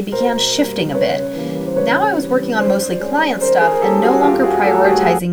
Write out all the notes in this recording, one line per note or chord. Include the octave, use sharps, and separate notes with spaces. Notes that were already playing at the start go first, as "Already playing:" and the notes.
B2 A#4 C5
G3 A#3
C#3 B4 C#5
E3 G3 A#3
C5
C#3 B4 C#5
E3 G3 C4
D#3 C5 D5
G#3 C#4
D#3 A#4 C5
G#4 A#4
G3 A#3 C#4 G4 A4
F#4 G#4
D#3 F4 G4
F#4 G#4
F#3 A3 G4 A4
F#4 G#4